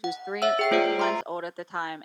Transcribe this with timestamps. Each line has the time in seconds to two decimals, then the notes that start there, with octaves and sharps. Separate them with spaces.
0.04 F#5
0.42 C#5 E5 F#5 E6
0.59 G#4 G5 C7
0.71 A3 F4 C5 D5 D7
0.99 E5 A#5 C6